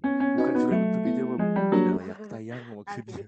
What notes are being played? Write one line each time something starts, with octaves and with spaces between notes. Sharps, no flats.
B3 C#4
C#4
C#4 D#4 F#4 B4 D#5
B3
F#3 A3
B3 E4
F3 G#3
G3
F#3 A#3 D4 G4